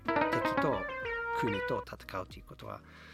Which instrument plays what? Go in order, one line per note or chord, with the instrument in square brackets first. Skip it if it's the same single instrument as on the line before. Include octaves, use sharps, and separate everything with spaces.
[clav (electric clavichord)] E4 [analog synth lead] A#4
[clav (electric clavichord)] D4
[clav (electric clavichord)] D#4 [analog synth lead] B4
[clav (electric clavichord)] E4
[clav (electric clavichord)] D#4 [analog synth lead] C5
[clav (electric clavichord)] C#4
[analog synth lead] D5
C5
A#4
A#4
B4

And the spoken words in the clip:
敵と国と戦うということは